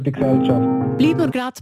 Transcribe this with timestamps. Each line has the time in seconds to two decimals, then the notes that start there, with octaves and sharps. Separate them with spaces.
0.16 F3 G#3 C4
0.33 A#2
0.49 A#2
0.65 C3
0.81 A#2 C#3
1.03 C3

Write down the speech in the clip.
die Gesellschaft. Bleiben wir gerade